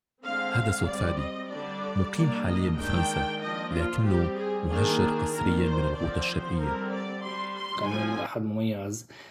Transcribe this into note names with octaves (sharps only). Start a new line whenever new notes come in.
D3 G#3 C4 F5
G3 C4 D5
D#5
D3 G3 D4 D5
G3 A#3 D4
D#5
D#3 G#3 D4 G5
F3 A#3 D4 D#5
F4
G3 C4 G4
G#4
D#3 A#3 D4 G#4
G#4
D#3 A#3 D4 A#4
C5
D3 F3 C4 D5
C5
D3 G3 C4 A#4
D5
G3 D4 C6
C6
D3 F3 C4 G#5